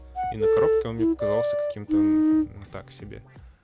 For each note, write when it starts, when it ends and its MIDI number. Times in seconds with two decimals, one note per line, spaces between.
0.16 0.31 78
0.40 0.79 69
0.99 1.12 64
1.19 1.70 74
1.89 2.40 63